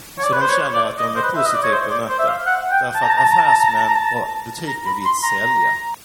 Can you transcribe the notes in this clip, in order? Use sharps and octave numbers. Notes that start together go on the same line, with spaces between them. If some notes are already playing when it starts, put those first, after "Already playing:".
C#5
D5
B4
C5
C#5
D5
D#5
C5
B4
E5
D#5
D5
C#5
C5
D5
C5
E5
F5
F#5
G5
A5
A#5
A5
A#5
A5
A#5
A5
A#5
A5
A#5
A5
A#5
A5
A#5
A5
A#5
B5
C6
A#5